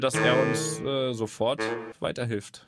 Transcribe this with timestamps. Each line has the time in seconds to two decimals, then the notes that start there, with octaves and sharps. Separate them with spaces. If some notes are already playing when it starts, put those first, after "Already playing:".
0.14 A2 D#3
1.59 A2
1.68 A#2